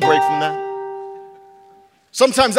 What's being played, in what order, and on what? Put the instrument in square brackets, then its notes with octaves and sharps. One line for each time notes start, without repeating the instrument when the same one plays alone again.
[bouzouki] G4 A#5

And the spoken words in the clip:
break from that? Sometimes